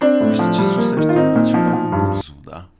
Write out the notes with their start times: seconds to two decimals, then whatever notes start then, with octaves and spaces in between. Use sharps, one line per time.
0.01 C4 D4
0.20 A2
0.39 F3
0.58 G3
0.78 A#3
0.97 D#3
1.09 F4
1.16 C4 D#4
1.36 A#2
1.54 F3
1.73 F3
1.92 G2